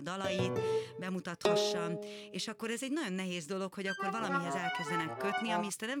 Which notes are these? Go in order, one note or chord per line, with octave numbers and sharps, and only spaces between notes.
D5
B2
A4
G#3
G6
G4
D2
C#4
C#3
F#5
B5
A4
A#2
C3
F#5
F3